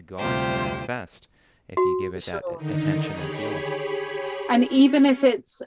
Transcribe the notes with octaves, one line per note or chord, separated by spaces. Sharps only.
D2 C3 G3 F4 G4 C5
F#4
D3 D#3 D#4
G4 G#4 C#5 B5
C#4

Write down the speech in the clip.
going to manifest if you give it sure. that attention and fuel. And even if it's